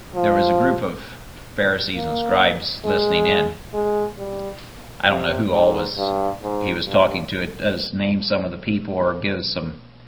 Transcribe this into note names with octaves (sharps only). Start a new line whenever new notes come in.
F3
A#3
G#3
G#3
G3
C3
G#2
G2
G#2
G2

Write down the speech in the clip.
there was a group of Pharisees and scribes listening in. I don't know who all was he was talking to. It does name some of the people or gives some